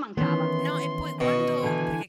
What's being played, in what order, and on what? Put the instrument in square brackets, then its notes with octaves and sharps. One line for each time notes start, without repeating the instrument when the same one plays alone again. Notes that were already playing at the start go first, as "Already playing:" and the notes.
[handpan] D#3 E3 [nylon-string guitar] B3 C#4 [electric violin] C6
[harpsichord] B2 [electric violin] D#5 C#6
[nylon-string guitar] D3 E3 [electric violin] G#5